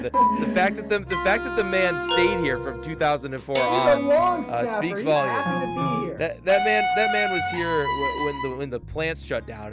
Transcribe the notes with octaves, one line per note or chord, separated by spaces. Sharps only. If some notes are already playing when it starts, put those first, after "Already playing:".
G#3 A3 C#4 B5
F4 C6 B6
A#4 B4 A#5
B3
C#5 G#5
B1 F3
C#3 E3 D6
F#5
B5